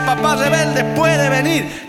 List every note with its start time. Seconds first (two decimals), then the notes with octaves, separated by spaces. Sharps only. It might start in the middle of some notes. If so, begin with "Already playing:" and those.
Already playing: D3 D5 G5
0.18 A3
0.45 D3 B4 E5
0.75 A3
1.03 D3